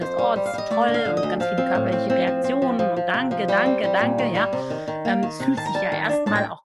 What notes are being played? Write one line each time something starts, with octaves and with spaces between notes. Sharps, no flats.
F2 C5
G3
G3
F5
G3 D#5
A3 D5
D3
F5
D3
D#5
D2
F3 F5
C4
A2
C4
C4
F3
C4
F3
F3
F3
C3
F3
G3 G5
C4
G3
A#2
D#3
G3
C3
D#3
D#3
A#3
D#3
C3
D#3 A5
A#5
G3 A5
D#3
D4
A2 A5
G5